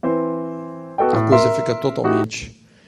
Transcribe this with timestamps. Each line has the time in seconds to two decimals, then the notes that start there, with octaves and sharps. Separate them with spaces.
0.03 E3 C4 C5
0.98 B3 F#4 A4 D#5 G5
1.13 A2
1.32 A#4 E5 C6
2.04 D#4 E4 F#4 G4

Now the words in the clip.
A coisa fica totalmente